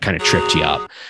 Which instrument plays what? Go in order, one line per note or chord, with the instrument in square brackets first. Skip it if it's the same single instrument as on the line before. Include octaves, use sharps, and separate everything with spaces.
[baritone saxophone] F#3 [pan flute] G#4